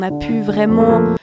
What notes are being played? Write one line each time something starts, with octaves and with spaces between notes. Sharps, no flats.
D3
D3
D3
F2
A3
F3 A#3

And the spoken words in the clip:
a pu vraiment